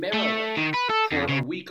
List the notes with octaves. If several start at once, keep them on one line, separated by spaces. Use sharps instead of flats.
A3
D#3
B4
A4
F2
C#3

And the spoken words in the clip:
Maryland for a week